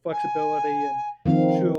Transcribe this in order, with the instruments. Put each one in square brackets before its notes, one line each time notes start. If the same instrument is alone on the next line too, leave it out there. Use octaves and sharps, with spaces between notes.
[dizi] G#5
[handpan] D#3 F3 C4 [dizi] F5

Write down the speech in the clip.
flexibility and true